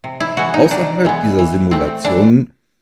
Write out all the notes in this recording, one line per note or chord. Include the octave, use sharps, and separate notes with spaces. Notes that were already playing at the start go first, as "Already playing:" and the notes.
C3
E4
E3 G#3 B3 F#4
D#4
C3 D4
E3 G#3 B3
E3
A3 C4
E3 D4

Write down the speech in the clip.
Außerhalb dieser Simulationen